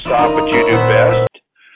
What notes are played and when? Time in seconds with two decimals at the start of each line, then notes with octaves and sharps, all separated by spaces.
0.05 E4 F4 D5
0.18 D#4 A#4
0.36 D#4
0.51 E4 A#4 C#5
0.69 A#2 B3 C5 E5
1.11 E5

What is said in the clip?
stop what you do best